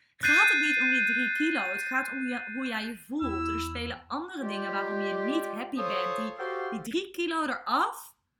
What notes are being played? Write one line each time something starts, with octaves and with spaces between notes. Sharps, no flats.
F#6 G6 A6 C7 D#7
E2 E4 E6
G3 G#3 F4 G4
F3 A4 C5 C#5 D#6
F#4 G4 A4 C5 F5 G5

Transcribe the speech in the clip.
gaat het niet om die drie kilo. Het gaat om hoe jij je voelt. Er spelen andere dingen waarom je niet happy bent. Die, die drie kilo eraf